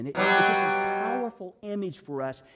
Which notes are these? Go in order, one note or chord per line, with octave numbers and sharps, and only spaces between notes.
B2 F#3 G3